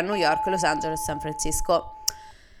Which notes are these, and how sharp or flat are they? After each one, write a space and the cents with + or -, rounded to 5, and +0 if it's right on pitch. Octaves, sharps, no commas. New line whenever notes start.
A5 -30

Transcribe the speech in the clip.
New York, Los Angeles, San Francisco.